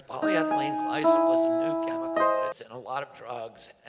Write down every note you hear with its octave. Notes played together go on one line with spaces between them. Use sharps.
D#4
G#5
E4
C5 D#5